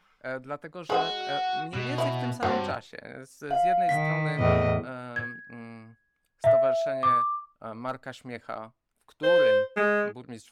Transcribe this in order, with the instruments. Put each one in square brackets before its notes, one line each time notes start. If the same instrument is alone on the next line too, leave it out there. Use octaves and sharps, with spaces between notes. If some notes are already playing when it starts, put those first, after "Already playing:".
[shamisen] G#3 B4 F#5 [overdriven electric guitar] F#4
[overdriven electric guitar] B2
[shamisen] E4
[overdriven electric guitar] G2 [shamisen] F#3 C4
[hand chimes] F5
[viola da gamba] D#3 [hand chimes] B6
[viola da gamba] E2 A2 D#5
[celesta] G#6
E5
D6
[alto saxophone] C5
G#3